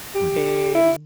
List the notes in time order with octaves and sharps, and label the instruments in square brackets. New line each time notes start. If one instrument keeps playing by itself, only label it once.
[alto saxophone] G4
E4